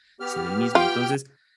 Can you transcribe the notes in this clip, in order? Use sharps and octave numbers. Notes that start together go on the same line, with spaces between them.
B3 G4 F6
F4 G5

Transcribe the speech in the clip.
ser el mismo. Entonces,